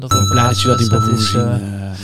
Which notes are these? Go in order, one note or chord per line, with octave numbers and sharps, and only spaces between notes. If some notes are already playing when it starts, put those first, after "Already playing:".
G2 E6